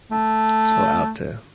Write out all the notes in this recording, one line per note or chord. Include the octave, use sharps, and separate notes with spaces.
A3